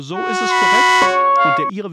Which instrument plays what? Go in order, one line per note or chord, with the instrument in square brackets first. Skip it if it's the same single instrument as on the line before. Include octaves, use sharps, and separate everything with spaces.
[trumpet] F#4
[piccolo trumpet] B5
[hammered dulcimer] C#5
[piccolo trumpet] F5